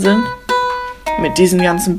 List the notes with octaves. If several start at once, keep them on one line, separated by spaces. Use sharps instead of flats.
B4
B4
D#4
G#5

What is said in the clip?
sind. Mit diesen ganzen